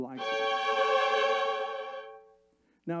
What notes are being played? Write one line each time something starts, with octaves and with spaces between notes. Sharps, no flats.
A4 C#5 G5